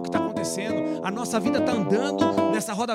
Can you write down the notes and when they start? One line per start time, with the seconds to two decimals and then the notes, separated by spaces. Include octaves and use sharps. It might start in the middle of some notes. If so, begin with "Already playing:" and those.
Already playing: F2
0.15 E4
0.31 E2
0.36 E4
0.70 D#4
1.07 F2
1.46 D4
1.58 D#4
1.72 D4
1.84 G2
2.21 E4
2.37 E4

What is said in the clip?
que está acontecendo. A nossa vida está andando nessa roda